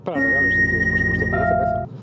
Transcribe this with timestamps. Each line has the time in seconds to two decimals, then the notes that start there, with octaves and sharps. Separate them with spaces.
0.15 A1 F2 C#4 A#6
1.33 E5 F5